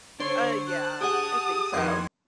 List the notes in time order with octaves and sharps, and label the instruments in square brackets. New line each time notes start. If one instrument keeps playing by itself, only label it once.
[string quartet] D3 [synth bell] D4 C5 [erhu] C#5
[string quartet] A5 [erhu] F#6
[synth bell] G4 G#4 F#5 [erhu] D#6
[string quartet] F2 D#3 E3 [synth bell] F#5 C6 G#6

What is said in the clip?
uh, yeah, I think so.